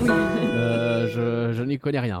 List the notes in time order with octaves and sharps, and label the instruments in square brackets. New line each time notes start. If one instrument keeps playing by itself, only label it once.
[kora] E3 F#4 G#4 [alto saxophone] B4 [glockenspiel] F#6